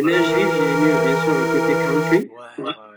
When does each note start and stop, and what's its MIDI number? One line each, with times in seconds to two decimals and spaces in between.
0.11 2.17 52
0.11 2.17 70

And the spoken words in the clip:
À Nashville, j'ai aimé bien sûr le côté country. Ouais, ouais, ouais.